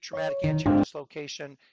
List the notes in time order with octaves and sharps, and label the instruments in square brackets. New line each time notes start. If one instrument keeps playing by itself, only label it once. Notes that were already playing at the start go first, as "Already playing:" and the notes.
[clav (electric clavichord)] C#5
[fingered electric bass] D#3
[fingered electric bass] G#2 [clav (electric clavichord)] C4 F4 G4 [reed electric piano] D4